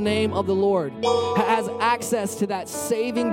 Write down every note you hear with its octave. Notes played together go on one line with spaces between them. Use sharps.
A#4 B4 F#5 A#5 B5 D6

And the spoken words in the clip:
name of the Lord has access to that saving